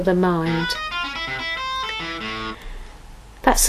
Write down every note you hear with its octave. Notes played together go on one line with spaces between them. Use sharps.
A#2
B4
D#5
F4
C#4
E4
C3
E4
C5
A4
E3
A2